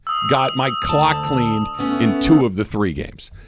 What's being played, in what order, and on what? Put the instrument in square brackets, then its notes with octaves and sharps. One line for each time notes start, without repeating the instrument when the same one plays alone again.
[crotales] D#6 E6
[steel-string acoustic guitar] D2 A5
A3 B3 C#4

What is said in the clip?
Got my clock cleaned in 2 of the 3 games.